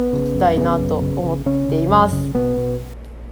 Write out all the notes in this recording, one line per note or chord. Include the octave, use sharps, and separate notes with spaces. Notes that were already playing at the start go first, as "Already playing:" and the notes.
Already playing: B3
C#3
F#2
C#3 B3
F#2
C#3
C#3
C#3 C#4
C#3
F#2
C#3
B2 B3
B2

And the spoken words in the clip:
きたいなと思っています。